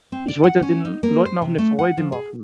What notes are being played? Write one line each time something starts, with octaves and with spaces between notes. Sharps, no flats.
C4
D5
F#5
C#4
D#4
A#3
C5
C3
A3
F#5
F3
G#4